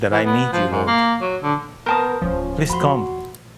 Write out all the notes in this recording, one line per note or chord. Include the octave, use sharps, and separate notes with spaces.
E3
B3
F3
G#2
A#3
F#3
D3
B3 A#4 C5 A5 D#6
D1 E2 F3 C#4
E2 F#4 B5 C6